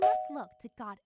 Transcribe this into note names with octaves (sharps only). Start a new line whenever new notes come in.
D#5 F#5